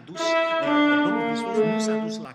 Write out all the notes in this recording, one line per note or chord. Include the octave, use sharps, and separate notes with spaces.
E4
D4
A#3
A3